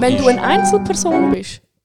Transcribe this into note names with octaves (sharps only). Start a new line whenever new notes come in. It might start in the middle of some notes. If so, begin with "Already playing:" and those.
Already playing: B1 B2 G3
D5
F#5
B1 B2 G3 G5
C#3 G3 C#4 F#4 F#5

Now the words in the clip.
Wenn du eine Einzelperson bist,